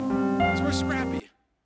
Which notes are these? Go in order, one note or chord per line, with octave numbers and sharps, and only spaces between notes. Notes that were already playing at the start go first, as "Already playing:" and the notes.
Already playing: G#2 C#3 C4 C#4
G3
F2 F5
F2
A#3